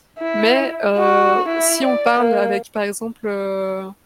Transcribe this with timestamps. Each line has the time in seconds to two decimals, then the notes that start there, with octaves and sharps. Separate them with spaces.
0.18 E4
0.97 F#4
1.48 E4
1.84 D5
2.19 A#3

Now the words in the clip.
Mais si on parle avec, par exemple,